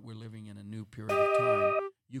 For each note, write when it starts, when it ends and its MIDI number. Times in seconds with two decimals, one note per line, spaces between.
1.09 1.86 67
1.09 1.79 75